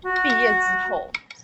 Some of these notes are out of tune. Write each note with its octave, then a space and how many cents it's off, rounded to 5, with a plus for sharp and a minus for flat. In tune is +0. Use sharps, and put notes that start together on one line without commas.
F#4 -10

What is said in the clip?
毕业之后